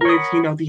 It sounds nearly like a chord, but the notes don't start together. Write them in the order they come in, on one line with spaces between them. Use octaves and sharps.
A#4 C#5 D#6 B5 F#5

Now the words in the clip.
with you know the